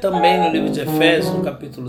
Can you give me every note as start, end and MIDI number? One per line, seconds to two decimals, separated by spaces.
0.13 0.46 69
0.13 0.46 74
0.13 0.46 77
0.13 0.46 78
0.13 0.46 80
0.51 0.74 32
0.85 1.09 51
1.16 1.42 43
1.16 1.42 52
1.16 1.42 54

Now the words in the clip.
também no livro de Efésios, no capítulo